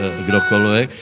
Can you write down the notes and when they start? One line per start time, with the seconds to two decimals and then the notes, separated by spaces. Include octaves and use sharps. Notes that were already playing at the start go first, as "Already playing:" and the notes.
Already playing: F#4
0.30 F#5